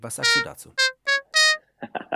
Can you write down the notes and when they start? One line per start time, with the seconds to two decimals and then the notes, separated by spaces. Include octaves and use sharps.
0.23 A#4
0.78 C5
1.07 C#5
1.35 D#5